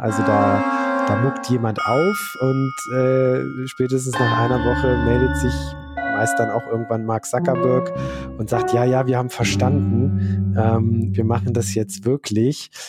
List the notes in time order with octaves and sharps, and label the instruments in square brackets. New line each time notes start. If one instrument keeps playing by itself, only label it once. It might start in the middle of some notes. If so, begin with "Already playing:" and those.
[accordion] A#3 C4 C#4 C5
[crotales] D#6 F6 C#7
[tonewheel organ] A#2 [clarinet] D4 [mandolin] C5 A5
[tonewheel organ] D2 C#4 A6
[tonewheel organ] C#4 [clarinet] B4 [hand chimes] F5
[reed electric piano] F3
C#5
C2
F#4
[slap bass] G2 F#3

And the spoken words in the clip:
Also da, da muckt jemand auf und äh, spätestens nach einer Woche meldet sich meist dann auch irgendwann Mark Zuckerberg und sagt, ja, ja, wir haben verstanden, ähm, wir machen das jetzt wirklich.